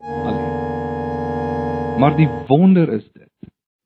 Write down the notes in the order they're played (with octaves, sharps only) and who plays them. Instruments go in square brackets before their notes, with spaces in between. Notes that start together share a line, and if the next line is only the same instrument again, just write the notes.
[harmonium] E2 D3 A#3 G#5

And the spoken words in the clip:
alleen. Maar die wonder is dit